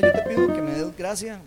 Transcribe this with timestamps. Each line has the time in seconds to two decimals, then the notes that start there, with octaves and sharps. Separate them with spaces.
0.03 D5
0.14 E5
0.26 C5
0.37 F4
0.48 D#4